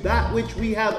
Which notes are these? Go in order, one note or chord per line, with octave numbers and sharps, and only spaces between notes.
D2
A#1
E3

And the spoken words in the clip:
that which we have